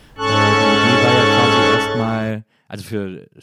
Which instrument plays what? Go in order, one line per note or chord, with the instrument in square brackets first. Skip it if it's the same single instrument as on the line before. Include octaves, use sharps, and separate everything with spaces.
[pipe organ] G#2 C#4 A4 A5 C#6 F#6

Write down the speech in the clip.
äh, die Idee war ja quasi erstmal, also für,